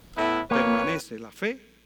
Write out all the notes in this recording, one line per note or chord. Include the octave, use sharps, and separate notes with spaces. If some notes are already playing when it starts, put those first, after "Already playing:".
A2 B3 E4
F2 D#3 A#3 B4 C#5